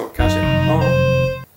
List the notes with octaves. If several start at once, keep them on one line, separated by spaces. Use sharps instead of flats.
F#2 D#4
F1 D#3
C5